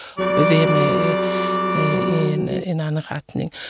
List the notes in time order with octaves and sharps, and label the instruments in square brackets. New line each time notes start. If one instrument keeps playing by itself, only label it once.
[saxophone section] F2 G3 D5 [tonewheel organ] F#3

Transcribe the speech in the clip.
at bevæge mig uh, i en, en anden retning?